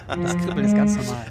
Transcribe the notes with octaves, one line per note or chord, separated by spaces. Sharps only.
F3
G#3